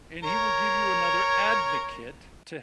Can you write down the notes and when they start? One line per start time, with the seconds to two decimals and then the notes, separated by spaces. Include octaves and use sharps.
0.23 A#4 C#5